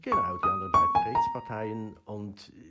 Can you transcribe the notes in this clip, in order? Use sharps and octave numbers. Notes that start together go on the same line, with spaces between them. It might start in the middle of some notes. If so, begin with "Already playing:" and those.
C#6
D#6
C#6
G#5
A#5